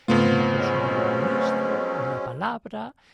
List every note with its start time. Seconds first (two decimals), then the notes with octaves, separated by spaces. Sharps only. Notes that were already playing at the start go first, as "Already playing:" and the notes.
0.08 F2 G#2 C#3 A3 B3 F4 C5
0.57 F#3 G#3 C#4